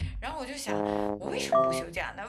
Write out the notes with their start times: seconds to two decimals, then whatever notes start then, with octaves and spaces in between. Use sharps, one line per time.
0.68 G#2
1.22 C#2
1.52 C3 E5 D6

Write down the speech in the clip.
然后我就想，我为什么不休假呢？